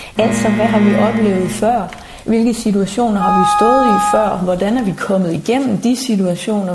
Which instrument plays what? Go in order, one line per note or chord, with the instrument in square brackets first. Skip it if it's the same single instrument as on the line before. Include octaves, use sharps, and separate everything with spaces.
[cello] A#2 G#3
[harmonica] G#5 D#6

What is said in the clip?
Altså, hvad har vi oplevet før? Hvilke situationer har vi stået i før? Hvordan er vi kommet igennem de situationer?